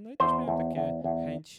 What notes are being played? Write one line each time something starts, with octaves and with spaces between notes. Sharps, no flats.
E2 C5
E2
E2
E2